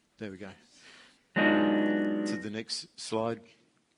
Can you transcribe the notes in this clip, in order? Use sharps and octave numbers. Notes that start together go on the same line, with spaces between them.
F#3 G#3 B3 D4 D#4 F4